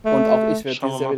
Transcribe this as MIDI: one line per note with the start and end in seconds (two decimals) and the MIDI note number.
0.05 0.57 57